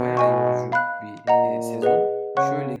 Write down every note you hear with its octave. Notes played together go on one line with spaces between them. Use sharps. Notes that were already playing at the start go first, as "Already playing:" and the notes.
Already playing: B2
D#5 G#5 C#6
F5 B5 F#6
A#2 D#5 F#5 A#5
G#4 B4 D#5 F#5
C#3 C#5 F#5 C#6 F#6